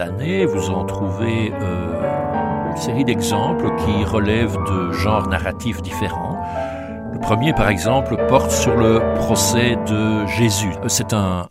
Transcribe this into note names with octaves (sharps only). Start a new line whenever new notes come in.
G2 A4
D4 A4
G2 G4 A#4
G2 G4 A#4
G3
G2
G2
G3
E2
C#4
A3
E2
D5
D3 A4 C#5
E2
A3 G5 A#5
D3
E3
A#3
A#3
A#3
E2 G5 A#5
A#3
E3 A5 C#6
F1
G3
G3
G1
E3
C#6
G1 A#5 D6
F2 C#6 E6
E3 C#6 E6
G3 A#5 D6
E1
E1
E1
E2
E2 A5 C#6
C#6
E1 G5 A#5
E1
F5 A5
E1
C#4 E5 G5
C#4
A3
A#1
C#4 F5 A5
A#2
A#1 G5 A#5
A#1
E1 C#5 E5
E1
D2 A#4 D5
E1
C#3 A4 C#5
E1 G4 A#4
E1 A4 C#5
D2 A#4 D5
E3
G2
A3
G1